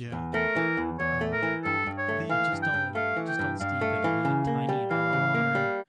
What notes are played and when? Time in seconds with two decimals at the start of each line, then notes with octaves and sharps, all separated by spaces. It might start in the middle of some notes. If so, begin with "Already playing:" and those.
0.12 E2
0.34 A3 A#4
0.56 E3
0.77 E2
0.99 E2 C#5
1.21 A3
1.33 A#4
1.43 E3
1.64 G2 A4
1.86 G2
1.98 C#5
2.09 A3
2.29 E3 F5
2.52 G2
2.63 G5
2.74 G2
2.95 A3 F5
3.17 E3
3.28 G5
3.39 G2
3.61 G2 F5
3.81 A3
4.04 E3
4.25 C#3
4.47 A#3
4.69 G3
4.91 E3 F5
5.13 C#3
5.34 A#3
5.55 G3